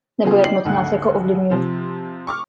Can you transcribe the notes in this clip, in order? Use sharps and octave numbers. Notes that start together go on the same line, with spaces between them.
C#3 F#3 B3 F4 G4 G#4
D#4 D5 G5 C7 F#7
G#1 D2 F#5 F#6
C3 F3 C4
C#6 D6 F6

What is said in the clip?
nebo jak moc nás jako ovlivňují.